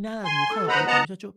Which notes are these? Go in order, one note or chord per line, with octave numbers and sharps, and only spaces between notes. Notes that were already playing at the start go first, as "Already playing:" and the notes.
G#5 C6
A4
B4 C5 D#5 F#5 A#5 B5
B3 D#5 F#5 A5 A#5